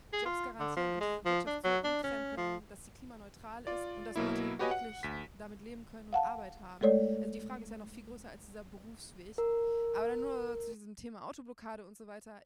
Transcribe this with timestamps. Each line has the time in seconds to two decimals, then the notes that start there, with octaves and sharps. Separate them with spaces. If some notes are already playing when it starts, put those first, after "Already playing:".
0.13 G#4
0.26 F4
0.60 D3
0.76 F3
1.01 G#3
1.26 F3
1.47 D4
1.64 F#3
1.84 D4
2.04 C#4
2.37 F3
3.67 F4 D5
4.16 B2 F#3 A#3 E4
4.59 F#4 G4 B4 C#5 D#5 G#5
4.71 F#5
5.03 D2 B6
6.13 F5 F#5 A5
6.81 G#3 A3 A4 C#5 D5
9.38 A#4